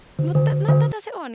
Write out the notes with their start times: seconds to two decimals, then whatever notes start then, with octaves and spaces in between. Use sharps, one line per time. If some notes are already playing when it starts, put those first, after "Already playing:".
0.19 D3
0.35 D3
0.52 D3
0.69 D3